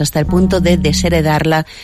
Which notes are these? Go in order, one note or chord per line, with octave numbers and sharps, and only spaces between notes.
D1 F#3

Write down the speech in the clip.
hasta el punto de desheredarla